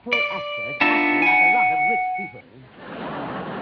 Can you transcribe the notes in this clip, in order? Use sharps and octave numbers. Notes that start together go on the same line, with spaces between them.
D5
B3 D4 D#4 F4 E5
F#5 G#5